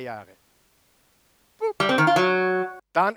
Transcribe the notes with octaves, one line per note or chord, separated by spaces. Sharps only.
G3
C4
D#3
F4
F#3